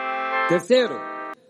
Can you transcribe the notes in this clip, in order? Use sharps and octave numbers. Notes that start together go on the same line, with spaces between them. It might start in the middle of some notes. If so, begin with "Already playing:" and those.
Already playing: A3 C4 G4
A4 C5
A3 D#4 G4